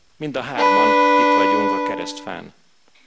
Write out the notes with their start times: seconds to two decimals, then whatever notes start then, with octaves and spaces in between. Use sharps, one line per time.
0.56 D4 B4